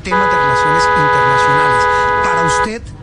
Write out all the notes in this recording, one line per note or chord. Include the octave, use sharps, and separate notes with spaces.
G#4 B4